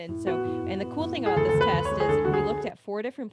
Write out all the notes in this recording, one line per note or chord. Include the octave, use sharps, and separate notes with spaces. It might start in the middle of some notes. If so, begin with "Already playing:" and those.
A2
B3 F#4
A2
A2
B3
A2
A2
G#4
D2 A4
A4
D2
B4
D2
C#5
G#3
G#4
D3 A4
D2 F#4
G#4